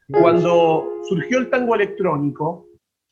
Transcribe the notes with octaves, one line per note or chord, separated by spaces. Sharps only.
F4 G#4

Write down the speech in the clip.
Cuando surgió el tango electrónico,